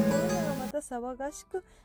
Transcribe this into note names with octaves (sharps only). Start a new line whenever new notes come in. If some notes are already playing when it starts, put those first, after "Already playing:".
Already playing: A2 E3 G#3
B4
G#4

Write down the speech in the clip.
コロナがまた騒がしく